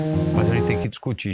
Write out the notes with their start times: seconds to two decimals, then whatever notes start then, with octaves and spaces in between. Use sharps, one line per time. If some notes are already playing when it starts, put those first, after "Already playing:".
Already playing: D#3
0.13 F2
0.34 F2
0.55 G#4